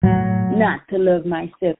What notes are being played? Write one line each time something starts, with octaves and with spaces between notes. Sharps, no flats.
A2 F#3